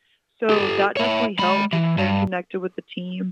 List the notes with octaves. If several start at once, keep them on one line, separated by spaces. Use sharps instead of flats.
G4 A4
E4 C#5
G#3 B5
E3
G2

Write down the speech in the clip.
So that definitely helped just staying connected with the team.